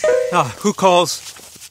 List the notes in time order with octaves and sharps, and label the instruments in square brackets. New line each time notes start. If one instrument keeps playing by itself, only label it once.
[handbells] D#5
B4
C5